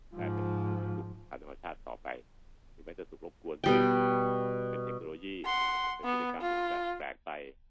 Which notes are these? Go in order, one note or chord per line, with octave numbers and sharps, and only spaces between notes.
G#2 F3
B2 G3 G5
F#5 C6
B3
F4